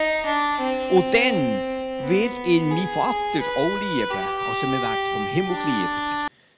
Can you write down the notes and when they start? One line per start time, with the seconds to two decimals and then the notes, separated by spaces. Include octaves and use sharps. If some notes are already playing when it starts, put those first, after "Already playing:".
Already playing: D#4
0.26 D4
0.61 C4
2.01 B3
2.71 G#4
3.41 B4
4.11 G4
5.51 D4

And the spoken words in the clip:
Und dann wird ihn mein Vater auch lieben. Also wir werden vom Himmel geliebt.